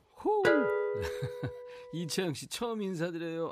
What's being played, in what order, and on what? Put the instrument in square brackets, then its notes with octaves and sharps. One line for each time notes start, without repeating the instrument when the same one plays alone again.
[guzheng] G#4 [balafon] A4 D5 [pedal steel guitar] B4 B5 F6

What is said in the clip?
호 이채영 씨 처음 인사드려요.